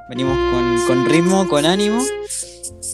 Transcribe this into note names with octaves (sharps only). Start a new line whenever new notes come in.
F4
G#4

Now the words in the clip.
Venimos con, con ritmo, con ánimo.